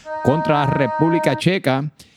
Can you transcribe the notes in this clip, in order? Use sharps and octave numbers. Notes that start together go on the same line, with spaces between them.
D#4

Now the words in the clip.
contra la República Checa.